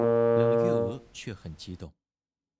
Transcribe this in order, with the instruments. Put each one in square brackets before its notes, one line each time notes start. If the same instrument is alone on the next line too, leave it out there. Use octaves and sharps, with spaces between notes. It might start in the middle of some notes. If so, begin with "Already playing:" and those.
Already playing: [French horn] A#2